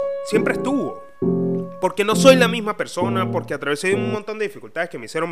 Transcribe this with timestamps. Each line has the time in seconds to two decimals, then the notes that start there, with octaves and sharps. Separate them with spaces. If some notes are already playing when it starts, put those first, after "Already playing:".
Already playing: C#5
0.31 C#3 E3 G3 B3
1.22 C3 F3 A3
2.12 C3 F3 A3
3.01 A#2 G3 B3
3.91 A#2 G3 B3